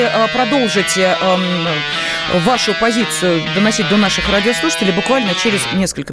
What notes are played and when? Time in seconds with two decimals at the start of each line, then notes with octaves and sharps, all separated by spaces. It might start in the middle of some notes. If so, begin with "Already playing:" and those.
Already playing: D#3
0.76 E3
1.67 D3
1.92 F3
1.96 E3
2.26 D#3
2.56 E3
3.01 D#3
3.47 D#3
3.81 D3
3.91 D#3
4.25 F3
4.36 E3
5.26 F#3
5.47 C3
5.62 A#2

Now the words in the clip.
э, продолжите э, вашу позицию доносить до наших радиослушателей буквально через несколько